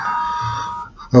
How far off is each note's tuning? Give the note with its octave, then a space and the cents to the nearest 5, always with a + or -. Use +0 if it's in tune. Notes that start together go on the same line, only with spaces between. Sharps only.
A#5 +40 D#6 +0